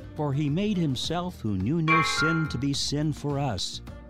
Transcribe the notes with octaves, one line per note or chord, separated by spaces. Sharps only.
C4 G#4 A#4 C#6 D7
F6